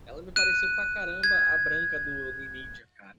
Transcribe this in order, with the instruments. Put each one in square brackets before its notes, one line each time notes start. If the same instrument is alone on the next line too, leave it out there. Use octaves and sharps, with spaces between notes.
[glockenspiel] F#6 D#7
G#6